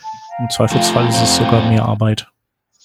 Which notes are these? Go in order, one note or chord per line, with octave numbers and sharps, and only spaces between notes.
A5
F5 G5 A#5
F3 A3
F2 A3 C4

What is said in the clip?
Im Zweifelsfall ist es sogar mehr Arbeit.